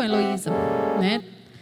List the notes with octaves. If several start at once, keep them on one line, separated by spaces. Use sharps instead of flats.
C4 G4 E5 F#5
G3 G#3 A#3 C#4 A4
G#4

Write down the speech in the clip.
a Heloísa. Né?